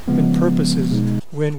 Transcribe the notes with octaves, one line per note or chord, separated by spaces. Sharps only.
C#3 F3 G#3 B3
B2 G#3 D#4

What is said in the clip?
and purposes when